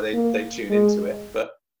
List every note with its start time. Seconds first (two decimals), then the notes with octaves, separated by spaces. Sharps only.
0.13 A#3
0.70 G#3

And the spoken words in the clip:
they they tune into it but